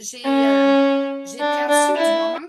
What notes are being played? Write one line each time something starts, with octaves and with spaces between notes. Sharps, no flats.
C#4
D4
D4
E4